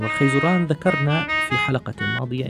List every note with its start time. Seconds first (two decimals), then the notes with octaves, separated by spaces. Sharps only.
0.02 D#4
0.86 D#4
1.08 D4
1.28 D#4
1.50 G#4
2.00 F#4